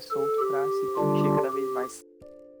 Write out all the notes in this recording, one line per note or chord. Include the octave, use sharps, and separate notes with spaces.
A4
G4
D3 G3 D4 F4
G4
G4